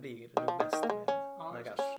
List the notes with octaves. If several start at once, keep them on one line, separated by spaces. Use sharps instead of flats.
D#3
F3
D#3
D#3
A#3
G#3
C#4
C#4